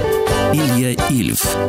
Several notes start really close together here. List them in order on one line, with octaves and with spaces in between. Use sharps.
B4 A4 G4